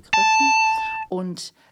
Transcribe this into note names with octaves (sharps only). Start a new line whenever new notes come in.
A5